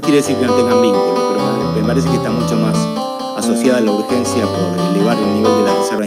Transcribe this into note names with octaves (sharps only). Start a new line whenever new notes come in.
D3 D4
G2
B3
B3
G3
B3
C3 C#4
E2
E2
C3 C#4
E2
D4
E2
A3 D4
C4
C4
A#2
A3
C4
G2 C#4
C#4
G2
D4
F3
F3 D4
D3
C#4
G2
B3 F4
G3 E4